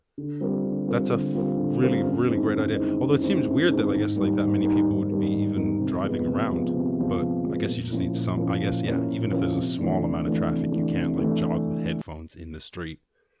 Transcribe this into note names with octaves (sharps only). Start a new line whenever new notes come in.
D3
G3 C4 F4 A#4
D3
G3 C4 F4 A#4
D3
G3 C4 F4 A#4
D3
G3 C4 F4 A#4
F#2
D#3 G#3 C4 E4
F#2
D#3 G#3 C4 E4
F#2
D#3 G#3 C4 E4
F#2
D#3 G#3 C4 E4
G#2
D#3 G3 A#3 D#4
G#2
D#3 G3 A#3 D#4
G#2
D#3 G3 A#3 D#4
G#2
D#3 G3 A#3 D#4
C3
F3 G#3 B3
C3
F3 G#3 B3
C3
F3 G#3 B3
C3
F3 G#3 B3
A#2
F3 A#3 C#4 E4
A#2
F3 A#3 C#4 E4
A#2
F3 A#3 C#4 E4
A#2
F3 A#3 C#4 E4
C3
E3 A3 D4
C3
E3 A3 D4
C3
E3 A3 D4
C3
E3 A3 D4